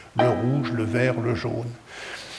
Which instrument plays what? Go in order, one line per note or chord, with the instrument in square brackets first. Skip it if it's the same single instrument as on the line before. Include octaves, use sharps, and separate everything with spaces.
[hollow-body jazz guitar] B3 E4 D#5 G5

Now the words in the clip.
le rouge, le vert, le jaune.